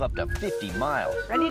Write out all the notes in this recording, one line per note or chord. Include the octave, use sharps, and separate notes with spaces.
F4 F#6
G#6
A#4 C#5 G6
G6
F4 G6
F#6
A#4 C#5
F#6
E4 E6